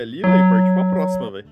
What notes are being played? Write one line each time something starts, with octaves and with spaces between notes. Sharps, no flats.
F#3